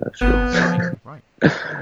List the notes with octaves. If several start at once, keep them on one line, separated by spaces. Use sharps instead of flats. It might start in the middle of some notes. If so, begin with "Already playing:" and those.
G#1 B3
F3